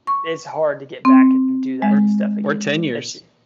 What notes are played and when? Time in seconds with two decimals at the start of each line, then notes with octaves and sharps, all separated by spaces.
0.07 C#6
1.05 C4
1.82 G#3